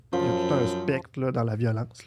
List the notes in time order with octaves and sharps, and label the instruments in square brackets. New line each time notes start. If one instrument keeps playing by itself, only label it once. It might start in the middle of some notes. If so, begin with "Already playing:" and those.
[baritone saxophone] F#2 [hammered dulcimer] F3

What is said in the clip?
Il y a tout un spectre là, dans la violence.